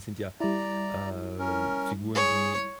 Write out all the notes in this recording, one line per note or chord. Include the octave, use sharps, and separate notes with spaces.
G3 E4 D5 A#5
C#4 A#4
G#4 C#5